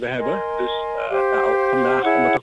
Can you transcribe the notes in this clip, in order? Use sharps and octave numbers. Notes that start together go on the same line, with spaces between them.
A#4 D#5 G#5 C6
G4 C5 F5
E4 G#4 C#5 F#5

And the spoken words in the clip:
we hebben. Dus nou, vandaag, omdat het